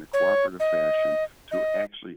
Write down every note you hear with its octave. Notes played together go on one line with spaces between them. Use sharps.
C#5
D#5
D#5